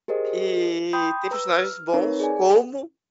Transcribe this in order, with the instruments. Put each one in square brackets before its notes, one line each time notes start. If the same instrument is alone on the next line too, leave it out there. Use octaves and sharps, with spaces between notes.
[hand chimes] G4 G#4 A#4 C5 D#5
G5 B5 C6 D#6 G6
B4 A#5 E6
F6
C4 D#4 A#4 B4 C#5 A#5
G#4 D5 G#5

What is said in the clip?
E tem personagens bons como